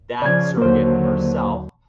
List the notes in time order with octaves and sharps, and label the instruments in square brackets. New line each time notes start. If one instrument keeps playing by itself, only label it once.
[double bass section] C#3 F3 [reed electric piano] D5 G#6
[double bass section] D#2 D3 F#3 [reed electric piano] A#3 C5